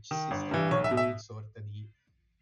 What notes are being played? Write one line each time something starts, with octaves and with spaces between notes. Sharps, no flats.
D#3
G1
G2 E3
B1 C#5
E5
B2
E5